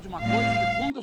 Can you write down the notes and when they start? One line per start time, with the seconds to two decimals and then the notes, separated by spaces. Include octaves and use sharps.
0.22 A2 G3 C4 F5